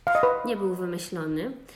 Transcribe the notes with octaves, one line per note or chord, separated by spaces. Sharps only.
F5
D#5
B4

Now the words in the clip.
Nie był wymyślony,